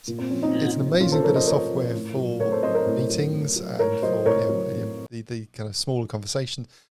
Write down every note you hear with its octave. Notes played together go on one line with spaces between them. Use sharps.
A#2
C4
F3 C#4
C4 D#4
A#2
F3
A#2 C#4 F4
A4 C5
F3 A#4 C#5
C5 D#5
A#2 A#4 C#5
F3
A2
F#3
A2 A#4 C#5
A4 C5
F#3 C5 D#5
A#4 C#5
A2
F#3
A2
F#3
A2 A#4 C#5
F#3 C5 D#5
A2 A#4 C#5
F#3
A2